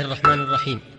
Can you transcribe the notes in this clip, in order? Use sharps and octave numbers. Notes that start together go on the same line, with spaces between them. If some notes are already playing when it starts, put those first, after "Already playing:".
E6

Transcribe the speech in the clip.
الرحمن الرحيم.